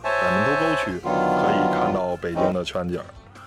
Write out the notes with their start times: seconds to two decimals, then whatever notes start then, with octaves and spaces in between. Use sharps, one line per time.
0.04 C5 C#5 E5 G#5 A5
1.04 D3 D#3 F#3 B3 F4
2.35 E3 G#3 C4 C#4 D#4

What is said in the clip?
在门头沟区可以看到北京的全景。